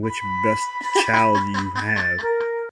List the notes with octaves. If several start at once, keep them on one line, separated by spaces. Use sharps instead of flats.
B5
A6
A#4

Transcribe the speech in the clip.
which best child you have.